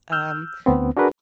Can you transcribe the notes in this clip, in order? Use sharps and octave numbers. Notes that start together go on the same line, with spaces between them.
E6 F6 G6
D2 B3 C4
D4 F#4 G#4 A#4 B4